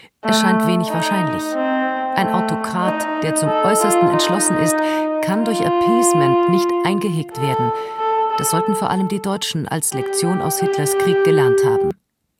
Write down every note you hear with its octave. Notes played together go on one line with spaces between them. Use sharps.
A3
D#4
C4
A3
D#4
A4
F4
D#4
F4
A4
A4
A4
G4
G4
G4